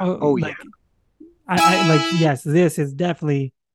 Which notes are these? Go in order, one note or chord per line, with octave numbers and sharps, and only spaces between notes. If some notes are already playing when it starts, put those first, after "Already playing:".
E4 G#5 E6